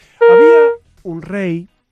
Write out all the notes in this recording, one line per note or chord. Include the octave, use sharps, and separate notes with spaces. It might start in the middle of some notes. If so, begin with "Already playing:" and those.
A#4